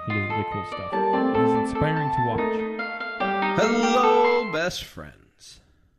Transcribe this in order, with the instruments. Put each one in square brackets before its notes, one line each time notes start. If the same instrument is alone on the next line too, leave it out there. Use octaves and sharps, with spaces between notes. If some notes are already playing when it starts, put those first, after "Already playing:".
Already playing: [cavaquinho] D#5
F4
A4
D#5
D5
[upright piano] G3 A#3 [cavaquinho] A5
[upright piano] A3 C4 [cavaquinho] D5
[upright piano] A3 C4 [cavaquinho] A4
[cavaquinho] D5
A4
A5
A5
[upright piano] A#3
[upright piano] A3 [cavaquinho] D#4
[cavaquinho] D#4
F5
F5
[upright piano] G3 [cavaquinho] G4
[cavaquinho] D#4
[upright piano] A3 [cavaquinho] F5
[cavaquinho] G4
A4
C6